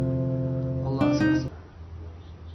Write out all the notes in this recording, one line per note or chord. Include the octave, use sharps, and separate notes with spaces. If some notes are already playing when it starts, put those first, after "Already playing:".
Already playing: D2 C3 F3
D4
D#4